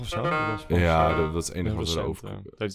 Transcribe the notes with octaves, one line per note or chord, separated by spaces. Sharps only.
F3
F3
D#3
F3
D#3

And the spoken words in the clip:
Of zo? Dat was volgens, Ja, eh, dat, dat is het enige wat we eh, dat is